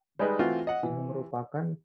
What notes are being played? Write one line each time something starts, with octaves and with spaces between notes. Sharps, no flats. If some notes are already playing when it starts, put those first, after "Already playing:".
G3 G#3 D#4 B4
E3 A3 C4 F4 F#4
D#5 F#5
E3